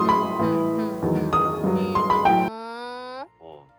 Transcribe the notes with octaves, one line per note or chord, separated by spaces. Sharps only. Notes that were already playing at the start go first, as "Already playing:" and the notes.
Already playing: A2 F#3 C6 D#6
B5
A2 E3
E2 D#3 F#3
D#6
G2 F#3
C6
B5
A2 F#3 G5